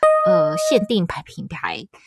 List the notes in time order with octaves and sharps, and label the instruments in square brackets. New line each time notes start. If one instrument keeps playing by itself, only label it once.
[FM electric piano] D#5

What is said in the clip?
呃限定牌品牌，